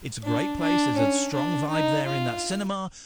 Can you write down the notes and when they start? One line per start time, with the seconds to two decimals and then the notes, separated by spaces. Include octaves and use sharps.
0.24 D4
0.60 D4
0.97 C#4
1.34 D4
1.70 D#4
2.06 F4